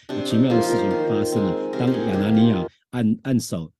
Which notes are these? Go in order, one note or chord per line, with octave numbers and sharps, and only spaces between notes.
C3 D4
D#4
F3 A#3 F4
C5
A#4
D#3 C5
G#3 C4
C3 A#4
G4
G#4
D#3 A#3 G4
F4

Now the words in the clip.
那奇妙的事情发生了，当亚拿尼亚按按手。